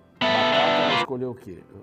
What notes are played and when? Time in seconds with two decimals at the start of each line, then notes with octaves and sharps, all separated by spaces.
0.22 B3 A4 E5
0.53 B3 D4
0.89 A#3 F4 B4